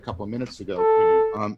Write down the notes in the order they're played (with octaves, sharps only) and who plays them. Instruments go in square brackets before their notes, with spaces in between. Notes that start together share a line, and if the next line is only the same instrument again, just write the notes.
[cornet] A4